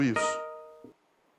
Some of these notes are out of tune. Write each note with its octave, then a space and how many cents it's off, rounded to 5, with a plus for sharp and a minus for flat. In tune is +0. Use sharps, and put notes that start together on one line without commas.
A#4 +0 D#5 +0